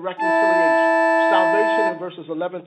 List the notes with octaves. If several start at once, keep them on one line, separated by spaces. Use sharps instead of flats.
E4 A5